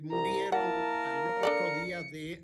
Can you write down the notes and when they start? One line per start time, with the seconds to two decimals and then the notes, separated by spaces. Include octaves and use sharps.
0.12 C2 A#5
0.52 A#3 E4 A#4 F#5 A5
1.43 D4 A4 D5 C#7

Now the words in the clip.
murieron al otro día de